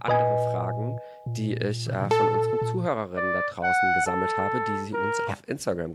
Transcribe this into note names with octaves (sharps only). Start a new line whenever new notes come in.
A#2 B4 D#5 G#5
A#2
A4 A5
A#2
D5
F#5
A4
A#4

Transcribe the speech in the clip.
andere Fragen, die ich äh, von unseren Zuhörerinnen da draußen gesammelt habe, die sie uns auf Instagram